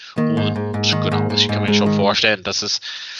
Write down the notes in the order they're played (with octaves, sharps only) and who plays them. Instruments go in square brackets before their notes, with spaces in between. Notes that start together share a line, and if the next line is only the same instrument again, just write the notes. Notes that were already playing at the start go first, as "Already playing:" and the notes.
[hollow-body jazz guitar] D#3 [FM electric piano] A#3
[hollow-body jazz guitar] G#2
G#2
G#2
D#3
G#2
G#2
G#2
[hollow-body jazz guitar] G#2 [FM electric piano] G#3
[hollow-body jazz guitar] D#3